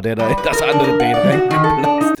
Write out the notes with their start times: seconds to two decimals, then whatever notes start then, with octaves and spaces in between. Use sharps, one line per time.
0.19 G3
0.38 B4
0.53 A#4
0.72 D4
0.84 A#4
1.00 F#5
1.14 D5
1.32 F#4
1.50 D#3
1.64 A4
1.84 D4
2.01 D#4